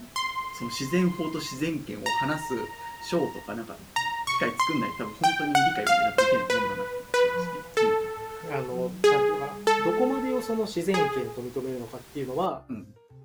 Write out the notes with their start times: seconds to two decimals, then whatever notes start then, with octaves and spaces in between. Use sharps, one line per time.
0.16 C6
2.06 A#5
3.96 A#5
4.27 C#6
4.60 C6
5.24 G5
5.55 F#5
5.87 F5
6.18 C5
6.50 B4
7.14 B4
7.77 A4
9.04 G#4
9.67 A4
10.94 G#4